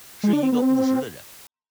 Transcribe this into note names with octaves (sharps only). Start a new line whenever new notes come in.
G#3
D4
C4
B3
C4